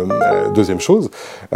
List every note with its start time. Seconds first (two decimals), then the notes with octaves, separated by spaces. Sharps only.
0.10 D5
0.21 F5
0.32 G#4